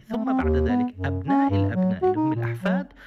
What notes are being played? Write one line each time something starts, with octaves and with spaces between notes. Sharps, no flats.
A3
C4
D#2
B3
F#2
C#4
G2
F#3
F#4
D#4
A#2
F#3